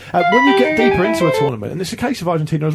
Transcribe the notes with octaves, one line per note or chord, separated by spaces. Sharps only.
F5
B5
G4
D#4
G4
G#5
E4
C5
A4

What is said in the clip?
Uh, when you get deeper into a tournament, and it's the case of Argentina as